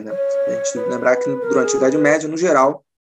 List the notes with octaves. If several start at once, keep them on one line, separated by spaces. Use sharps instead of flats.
C#5
B4
A#4
G#4
B4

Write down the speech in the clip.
Né? A gente lembrar que durante a Idade Média, no geral,